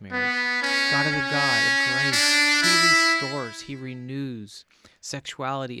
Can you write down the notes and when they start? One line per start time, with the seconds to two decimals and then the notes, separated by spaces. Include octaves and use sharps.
0.12 B3
0.62 C#4
1.12 C#4
2.12 D4
2.62 E4